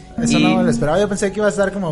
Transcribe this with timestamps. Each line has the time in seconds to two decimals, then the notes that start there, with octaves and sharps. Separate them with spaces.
0.18 A#3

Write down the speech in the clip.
Eso Y- no me lo esperaba, yo pensé que iba a estar como...